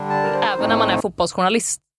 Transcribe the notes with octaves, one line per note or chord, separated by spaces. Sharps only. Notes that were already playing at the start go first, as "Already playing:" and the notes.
Already playing: D3 G3 D4
A5
A#4
C5
A2 A3 C4 D#4